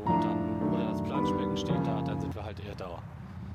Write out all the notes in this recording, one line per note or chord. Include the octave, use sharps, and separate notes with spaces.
A2 F3 A3 D4 A#5
D#3 F#3 A3 D4
D#3 G3 B3 D4 B5
C#3 F3 A#3 C#4